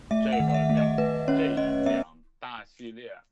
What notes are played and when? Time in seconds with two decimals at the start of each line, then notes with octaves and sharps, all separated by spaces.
0.11 A3 E5
0.32 F#5
0.40 D#3
0.50 F#5
0.54 E5
0.70 A3
0.77 D#5
0.98 A3 B4
1.28 C#4 C#5
1.57 C#4 D#5
1.86 B3 E5